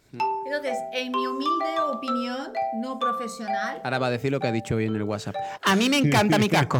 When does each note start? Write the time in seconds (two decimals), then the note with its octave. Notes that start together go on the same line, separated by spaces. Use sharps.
0.20 G4 A5
0.67 E5 G5
1.14 G4 C6
1.46 D6
1.60 E5 G5
1.76 D6
2.08 C5 E6
2.55 E5 G5
3.01 C5 D6
3.48 E5 G5
3.95 A4
4.41 D5 G5
4.88 A4
5.34 D5 G5